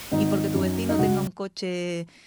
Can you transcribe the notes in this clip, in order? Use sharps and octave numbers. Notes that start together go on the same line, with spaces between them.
G#1 D#4
F#2 F#3
D#4
C#2 F#4